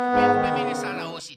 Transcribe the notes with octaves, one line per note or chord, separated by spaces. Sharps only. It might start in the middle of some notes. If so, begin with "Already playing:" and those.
Already playing: B3
G#2
D#3
C#3
C#3
E3